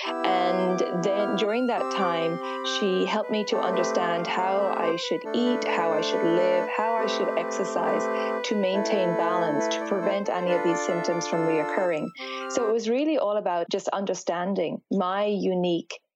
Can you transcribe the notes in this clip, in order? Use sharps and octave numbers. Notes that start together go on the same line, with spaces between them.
B3 E4 G4 E6
C6
C6
E6
D6
F6
F6
C4 G4 E6
D6
C6
B5
G5
G5
B4
A3 C4 G4 A4
B4
F5
F5
E5
C5
B4
A3 D4 A4
B4
B4
C5
B4
A3 C4 G4
B4
A3 E4 A4
B4
D5
C5
A4
C5
D4 F4 A4 B4
D5
E5
D6
E6
C4 G4 D6
F6